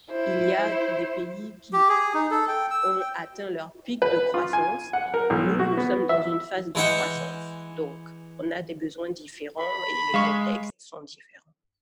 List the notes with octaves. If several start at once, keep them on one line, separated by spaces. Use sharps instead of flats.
E4 C5
G4
G#4
D#4
A4
G5
E6
G5
B4
F4
G#5
F#5
A#4
B1
F#4
B3
E5
E3 G#3 E5 F#5 G5
B5
G#3 F5 C#6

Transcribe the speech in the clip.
Il y a des pays qui ont atteint leur pic de croissance. Nous, nous sommes dans une phase de croissance. Donc, on a des besoins différents et les contextes sont différents.